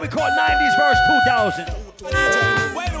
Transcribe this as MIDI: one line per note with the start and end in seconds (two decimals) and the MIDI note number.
0.20 1.79 78
2.13 2.70 67